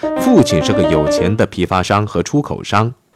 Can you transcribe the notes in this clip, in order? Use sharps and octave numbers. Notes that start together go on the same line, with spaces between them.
D#4
C4
D4
D4
C4
D4
D#4
D#4
D4
A#3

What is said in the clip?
父亲是个有钱的批发商和出口商。